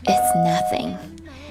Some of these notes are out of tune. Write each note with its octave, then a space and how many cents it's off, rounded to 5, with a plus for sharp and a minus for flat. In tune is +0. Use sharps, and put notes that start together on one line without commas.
D#5 +0 F#5 -25